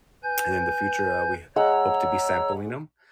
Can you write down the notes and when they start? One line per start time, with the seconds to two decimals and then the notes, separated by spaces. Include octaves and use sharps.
0.23 B4 G#5 G6
1.56 G#3 C#5 F#5 A#5 E6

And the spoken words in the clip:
And in the future, uh, we hope to be sampling them.